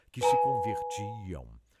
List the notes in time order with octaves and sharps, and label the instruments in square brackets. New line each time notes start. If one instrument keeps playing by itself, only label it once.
[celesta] B4 G#5 A#5